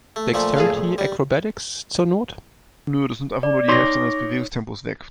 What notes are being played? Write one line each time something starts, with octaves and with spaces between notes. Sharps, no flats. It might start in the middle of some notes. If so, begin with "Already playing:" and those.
A3
A#2 F3 A3
G#4 A4 F5
G3
D5
D#4 C#5 C6 D6 A#6